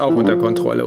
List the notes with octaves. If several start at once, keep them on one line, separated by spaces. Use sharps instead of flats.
E3
A#2
G2
F3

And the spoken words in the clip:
auch unter Kontrolle.